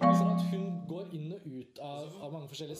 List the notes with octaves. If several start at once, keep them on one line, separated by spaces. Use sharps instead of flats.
F3 G#3 B3 D5 F5 C#6